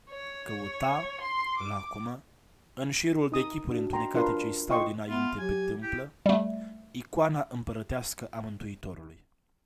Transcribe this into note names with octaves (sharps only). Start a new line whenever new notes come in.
C#5
C6
D6
D#4 D#6
D4 F#4
G5 A#5 C6
D4 F4 A#4 B4 C6
F4 D#5 G5 C6 C#6
B3 F4 E5
F#3 G4 G#5
E4 G4
G3 A3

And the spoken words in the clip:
Căuta, lacomă, în șirul de chipuri întunecate ce-i stau dinainte pe tâmplă, icoana împărătească a Mântuitorului.